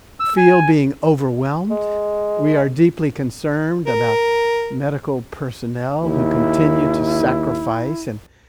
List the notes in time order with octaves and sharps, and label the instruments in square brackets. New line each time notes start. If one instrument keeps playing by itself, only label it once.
[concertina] E6
G#5
[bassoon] G#3
[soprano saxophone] A#4
[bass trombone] D#2 [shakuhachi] E4